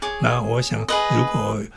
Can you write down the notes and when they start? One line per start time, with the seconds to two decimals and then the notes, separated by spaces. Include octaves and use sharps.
0.02 G#4 C#5 D6
0.88 G#4 B4 D#5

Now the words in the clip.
那我想，如果